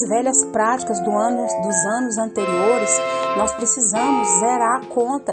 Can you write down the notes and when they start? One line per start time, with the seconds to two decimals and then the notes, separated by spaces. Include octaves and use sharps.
0.01 C#4
0.32 A4
0.80 F5
0.95 F#5
1.14 C#5
1.29 E5
1.45 A5
1.70 G#6
2.38 C5 E5 C6
3.95 G4 G#4 A#4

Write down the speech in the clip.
velhas práticas do ano, dos anos anteriores, nós precisamos zerar a conta,